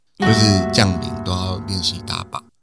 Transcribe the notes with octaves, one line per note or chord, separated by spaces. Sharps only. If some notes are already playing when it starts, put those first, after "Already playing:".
D2 G2 A#2 F#4 E5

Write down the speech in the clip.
就是将领都要练习打靶。